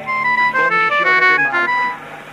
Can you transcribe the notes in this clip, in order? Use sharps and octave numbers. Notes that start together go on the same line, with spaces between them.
C6
B5
B5
C5
A4
D5
F#4
F#4
G#5
F4
B5